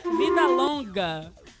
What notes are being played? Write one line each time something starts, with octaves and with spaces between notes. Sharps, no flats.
F4
E4
G4
F4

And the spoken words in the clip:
Vida longa.